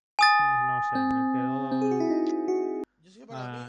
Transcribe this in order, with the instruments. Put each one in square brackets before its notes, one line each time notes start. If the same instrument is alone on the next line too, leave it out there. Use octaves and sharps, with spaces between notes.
[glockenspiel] G#5 D#6 A6
[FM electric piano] C4
C4
G#4
F#4
E4
D#4
F#4